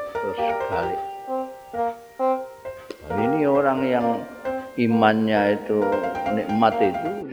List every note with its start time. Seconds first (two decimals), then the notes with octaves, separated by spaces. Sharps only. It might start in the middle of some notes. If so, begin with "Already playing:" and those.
Already playing: D5
0.15 A#4
0.38 A#3 G4
0.49 A#4
0.60 C5
0.72 A#4
0.83 G4
1.29 C4
1.74 A#3 A#4
2.19 C4
2.65 C5
3.10 A#3 A#4
3.18 G4
3.24 A#4
3.55 C5
3.77 A#4
4.00 A#3 D5
4.45 C4 C5
4.90 A#3
5.36 A#4
5.81 A#3 A#4
5.92 C5
6.03 F5
6.15 G5
6.26 C4 F5
6.49 G5
6.72 A#3 F5
6.83 G5
6.94 F5
7.05 F5